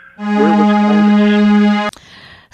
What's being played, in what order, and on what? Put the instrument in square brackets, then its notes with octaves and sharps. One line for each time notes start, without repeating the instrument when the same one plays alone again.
[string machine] G#3 G#4